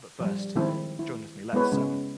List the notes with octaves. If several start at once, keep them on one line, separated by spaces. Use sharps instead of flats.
F3 G3
D#3 F3 G#3 C4 E4
E4
G#3 B3 E4 B4 C#5
C#3 G#3 C#4